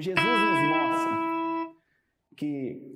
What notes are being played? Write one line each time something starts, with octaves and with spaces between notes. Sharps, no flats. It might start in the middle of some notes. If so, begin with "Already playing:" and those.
E4 E5